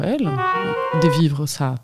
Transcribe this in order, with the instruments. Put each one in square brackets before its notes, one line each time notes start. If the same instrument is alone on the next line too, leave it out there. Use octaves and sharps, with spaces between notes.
[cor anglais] G4
F#4
A#4
C5
B4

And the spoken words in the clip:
elles de vivre ça?